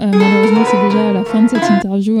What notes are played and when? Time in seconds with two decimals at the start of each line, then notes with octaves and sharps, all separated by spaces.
0.13 G#4
0.20 G2 A4
0.43 A#4
0.55 E3 G#3 B3
0.67 B4
0.90 C3 A#4
1.26 F3 A3
1.55 E4
1.61 C3 F4